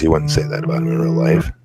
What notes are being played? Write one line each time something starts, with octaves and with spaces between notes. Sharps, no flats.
D3
E3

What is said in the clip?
He wouldn't say that about him in real life.